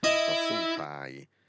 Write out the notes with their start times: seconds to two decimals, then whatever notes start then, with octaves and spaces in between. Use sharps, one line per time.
0.04 E4 D#5